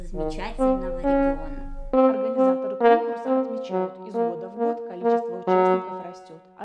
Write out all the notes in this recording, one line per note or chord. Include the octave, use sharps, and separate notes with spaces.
D#3
C4
C#4
C4
C4
A#3
C4
F#3
A#3
A#3
A#3
F#3